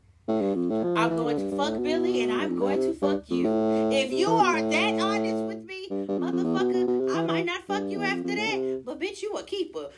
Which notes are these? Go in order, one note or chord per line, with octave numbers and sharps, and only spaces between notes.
A2
G2
F2
A2
F3
E3
E3
D3
G2
G2
A2
B2
G2
F2
G2
C3
G2
F2
A2
C3
E3
B2
A2
G2
G2
F2
F2
E2
B2
B2
B2
C3
E3
E3
G2
E2
F2
F2
A2
D3
C3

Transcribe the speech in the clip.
I'm going to fuck Billy, and I'm going to fuck you. If you are that honest with me, motherfucker, I might not fuck you after that, but bitch, you a keeper.